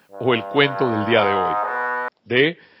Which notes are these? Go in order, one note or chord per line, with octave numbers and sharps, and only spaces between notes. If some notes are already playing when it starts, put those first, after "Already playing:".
G2
G2
G#2
B2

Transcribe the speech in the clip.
o el cuento del día de hoy, de